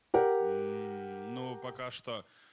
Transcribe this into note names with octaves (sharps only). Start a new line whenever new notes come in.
G4 A#4 F#5